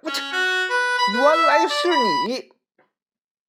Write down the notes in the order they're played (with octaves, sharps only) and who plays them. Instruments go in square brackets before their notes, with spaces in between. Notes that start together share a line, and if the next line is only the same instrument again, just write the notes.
[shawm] C#4
F#4
B4
B5
B4
E5
A5
D5
B5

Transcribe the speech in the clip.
我去，原来是你！